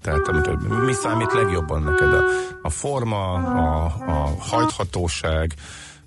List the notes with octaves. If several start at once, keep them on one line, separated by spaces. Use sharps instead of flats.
G4
F#4
F#4
G4
D#4
E4
F#4
G4
F#4
C4
B3
C4
D#4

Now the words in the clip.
Tehát amit, mi számít legjobban neked? A, a forma, a, a hajthatóság,